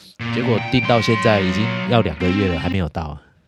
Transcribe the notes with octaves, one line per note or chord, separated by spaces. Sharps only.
A#2
G5
F#3 C6
C4